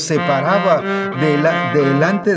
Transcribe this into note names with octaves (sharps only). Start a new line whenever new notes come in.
F3
F3
G3
F3
F3
F3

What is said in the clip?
separaba de delante